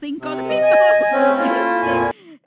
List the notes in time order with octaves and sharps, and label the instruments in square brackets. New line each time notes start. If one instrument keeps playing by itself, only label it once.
[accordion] C3
[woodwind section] D#5
[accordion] G#5
[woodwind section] G2 A3 E4 [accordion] C4 C#4
[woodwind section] A3 A#3 E4 [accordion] F4
[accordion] F2 A#2 G#5